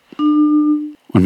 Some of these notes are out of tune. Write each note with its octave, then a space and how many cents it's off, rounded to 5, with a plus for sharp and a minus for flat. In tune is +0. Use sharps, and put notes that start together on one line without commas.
D4 +35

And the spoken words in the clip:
Und